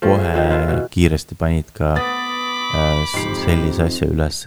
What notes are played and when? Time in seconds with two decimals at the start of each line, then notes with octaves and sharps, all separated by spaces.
0.02 F3 A3 F4
0.16 G#4
0.34 D3 F3 C4 D#4
0.50 E4 F4 B4 F5
0.68 B2 E3
1.96 B3 B5 D6 D#6 A6
3.14 F2 G#2 G4 C7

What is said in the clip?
kohe kiiresti panid ka äh, sellise asja üles,